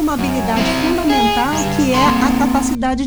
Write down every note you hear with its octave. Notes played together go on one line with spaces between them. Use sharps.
F#2
C4 E4
G#4
G2
D3 C6
A#3 C4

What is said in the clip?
uma habilidade fundamental que é a capacidade